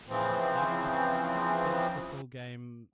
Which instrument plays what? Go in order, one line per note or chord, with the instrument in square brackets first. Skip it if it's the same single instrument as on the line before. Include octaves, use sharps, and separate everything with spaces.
[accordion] C#3 E3 F3 C4